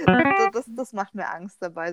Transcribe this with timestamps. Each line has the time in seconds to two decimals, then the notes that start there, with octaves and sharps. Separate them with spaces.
0.08 F#3
0.13 B3
0.19 E4
0.25 C#4
0.31 G4